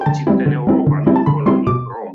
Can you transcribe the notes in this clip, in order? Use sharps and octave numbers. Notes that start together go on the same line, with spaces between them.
G5
D3 A5
G3 C4 E4
D3
G3 C4 E4
D3
G3 C4 E4
A5
D3 B5
G3 C4 E4 C6
B2 D6